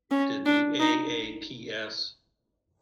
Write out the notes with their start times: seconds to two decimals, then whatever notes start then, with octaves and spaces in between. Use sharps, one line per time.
0.11 C#4
0.46 D4
0.80 D#4